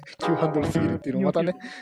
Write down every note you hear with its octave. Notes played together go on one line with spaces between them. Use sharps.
D#4 F4 G4 G#4 B4 D#5
G1 D2 E3
G2 A#2 E3